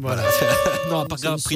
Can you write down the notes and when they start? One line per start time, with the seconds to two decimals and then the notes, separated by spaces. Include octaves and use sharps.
0.20 C#5 D5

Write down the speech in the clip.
Voilà. non, à part le Prix.